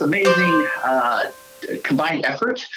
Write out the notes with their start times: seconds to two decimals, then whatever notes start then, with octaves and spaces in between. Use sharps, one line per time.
0.25 C5 D5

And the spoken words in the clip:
amazing uh, combined effort.